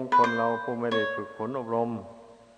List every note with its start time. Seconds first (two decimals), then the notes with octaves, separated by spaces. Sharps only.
0.12 B4
0.24 C5
0.91 C#5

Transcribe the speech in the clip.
คนเราผู้ไม่ได้ฝึกฝนอบรม